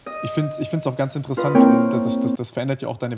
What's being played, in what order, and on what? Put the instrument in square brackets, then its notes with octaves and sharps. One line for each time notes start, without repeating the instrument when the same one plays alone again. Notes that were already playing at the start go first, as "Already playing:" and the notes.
[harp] D#5
F4 B4 D#5
A#3 C4 E4 A#4 C#5 G5